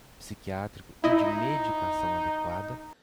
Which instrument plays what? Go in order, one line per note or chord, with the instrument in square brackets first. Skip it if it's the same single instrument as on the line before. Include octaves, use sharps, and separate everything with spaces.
[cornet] D#4 [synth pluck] E4 D#5